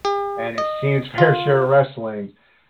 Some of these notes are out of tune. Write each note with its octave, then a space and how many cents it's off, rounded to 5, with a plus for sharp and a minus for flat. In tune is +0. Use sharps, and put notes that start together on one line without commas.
G4 +40
D#5 -20
F4 +10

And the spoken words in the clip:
and has seen its fair share of wrestling,